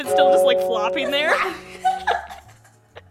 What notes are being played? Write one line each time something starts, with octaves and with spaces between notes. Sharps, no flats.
F#2 F#3 G#3